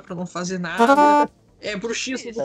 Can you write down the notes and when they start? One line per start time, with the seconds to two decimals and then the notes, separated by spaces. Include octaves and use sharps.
0.79 A#3
0.88 C#4
0.96 D4